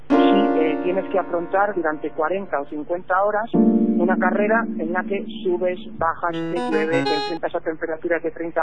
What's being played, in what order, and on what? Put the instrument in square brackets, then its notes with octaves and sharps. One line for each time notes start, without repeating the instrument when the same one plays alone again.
[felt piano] C#4 D4 F4 A#4
[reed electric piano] G3 A3 A#3 D4 F4
[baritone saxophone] E3
B3
G#3
C#3
G#4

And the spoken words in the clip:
si eh, tienes que afrontar durante 40 o 50 horas una carrera en la que subes, bajas, te llueve, te enfrentas a temperaturas de 30